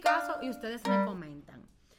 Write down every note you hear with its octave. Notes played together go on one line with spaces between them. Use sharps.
D4 F5
G3 A#4